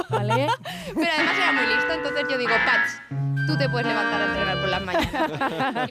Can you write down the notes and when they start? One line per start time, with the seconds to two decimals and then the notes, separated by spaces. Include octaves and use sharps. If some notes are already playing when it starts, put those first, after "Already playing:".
0.09 B2
1.18 C#4 D4 G#4 C#5 D#5 F5
1.56 D3 D4 B4 A5
2.45 E3 F3 A3 A#3 D4 E4
2.64 A#2 A3 C#4
3.11 C#3
3.37 G6
3.49 E3
3.84 A#3 D4
4.12 F2
4.35 C#2 D5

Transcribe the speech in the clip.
¿Vale? Pero además era muy listo, entonces yo digo, Pats, tú te puedes levantar a entrenar por las mañanas.